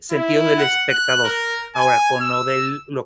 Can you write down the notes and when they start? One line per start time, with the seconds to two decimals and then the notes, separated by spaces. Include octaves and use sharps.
0.11 E4
0.58 F#5
0.90 F#6
1.24 A#4
1.76 G#5
2.22 E6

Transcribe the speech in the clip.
sentido del espectador. Ahora, con lo de lo